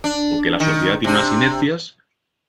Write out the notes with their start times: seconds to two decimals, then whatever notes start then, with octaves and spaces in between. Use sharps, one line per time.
0.04 D4
0.60 D#3
1.04 C3 D4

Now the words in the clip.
porque la sociedad tiene unas inercias,